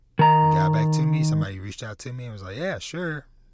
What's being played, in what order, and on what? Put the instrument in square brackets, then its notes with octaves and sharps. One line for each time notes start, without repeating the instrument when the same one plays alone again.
[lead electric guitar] D#3 A#5